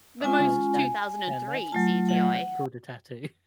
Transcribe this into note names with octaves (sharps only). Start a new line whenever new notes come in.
G#3 C#4 F4 G#5
F#3 A3 F4 A5
F#5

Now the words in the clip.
The Oh. most Dan- 2003 Dan, CGI. that's called a tattoo.